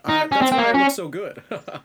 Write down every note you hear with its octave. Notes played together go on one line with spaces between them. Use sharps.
D#4
C#4
C4
C4
A#3
C#4